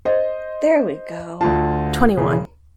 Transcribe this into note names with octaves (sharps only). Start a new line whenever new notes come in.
C5 D#5
D2 F4 A5
E1 C#3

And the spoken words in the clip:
There we go. Twenty one.